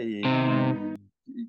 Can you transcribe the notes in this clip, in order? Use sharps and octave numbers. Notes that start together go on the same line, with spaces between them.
C3 D#3 B3 D#4